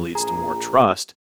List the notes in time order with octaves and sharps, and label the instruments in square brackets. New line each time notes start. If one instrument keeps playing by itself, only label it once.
[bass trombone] A#1 [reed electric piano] G#4 [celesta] A#5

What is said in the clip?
leads to more trust,